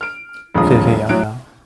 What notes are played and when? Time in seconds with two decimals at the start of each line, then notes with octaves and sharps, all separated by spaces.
0.01 F6 D7
0.54 D#1 F2 D3 G#3 F4 D#6
1.09 A2 F#3 F#6 D7